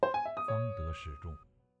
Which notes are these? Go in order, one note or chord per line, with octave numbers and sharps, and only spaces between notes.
C5
G#5
E5
D#6
C#5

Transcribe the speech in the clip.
方得始终。